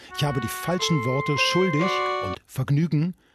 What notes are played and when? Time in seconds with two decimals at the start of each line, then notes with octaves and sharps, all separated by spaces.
0.11 F#4
0.79 A4 C6
1.36 C5
1.79 F#4 D5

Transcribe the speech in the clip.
Ich habe die falschen Worte schuldig und Vergnügen